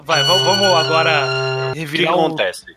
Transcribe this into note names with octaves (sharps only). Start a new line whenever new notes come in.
C#3 F#6
C3
A#2
C3
F6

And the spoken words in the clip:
Vai, va- vamos agora é, O que revelar o, acontece?